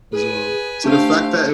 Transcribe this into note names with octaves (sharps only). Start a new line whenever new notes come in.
G#4 B4 G#5
A3 D4 G4 C5 F5